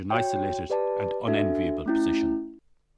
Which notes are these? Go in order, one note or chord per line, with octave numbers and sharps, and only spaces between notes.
F#4 C#5 G5
G4 B4 D5 A5
D4 F#4 A4 E5
A3 C#4 E4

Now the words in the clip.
an isolated and unenviable position.